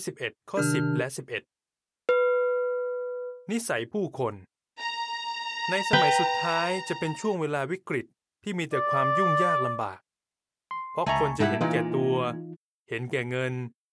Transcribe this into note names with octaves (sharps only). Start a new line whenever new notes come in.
C3 D#3 D4 F6
B4
A#5
B4 G5
D5
C6
C#2 A3 D#5 G#5 A#5 C#6
G#2 G3 A3 E4 F#5
A#2 E3 G#3 D#4 F4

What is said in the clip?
21 ข้อ 10 และ 11 นิสัยผู้คน ในสมัยสุดท้ายจะเป็นช่วงเวลาวิกฤตที่มีแต่ความยุ่งยากลำบากเพราะคนจะเห็นแก่ตัวเห็นแก่เงิน